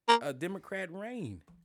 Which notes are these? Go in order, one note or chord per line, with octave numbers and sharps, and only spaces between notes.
A#3